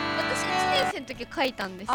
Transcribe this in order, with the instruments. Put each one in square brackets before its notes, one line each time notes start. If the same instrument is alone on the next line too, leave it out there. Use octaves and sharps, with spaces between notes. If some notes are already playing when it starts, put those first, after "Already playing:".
Already playing: [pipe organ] G2 D3 A3 D4 G4 [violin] E4
[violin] F#4